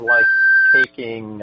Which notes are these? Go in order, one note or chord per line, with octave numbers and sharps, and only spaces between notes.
G6